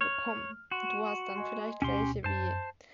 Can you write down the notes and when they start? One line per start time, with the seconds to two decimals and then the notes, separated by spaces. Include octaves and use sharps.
0.01 C#5 F6
0.71 F#4 C6
1.36 D#5 G#5 C6
1.82 D2 B2 C#4 G4 C6
2.24 F#2 C5 A5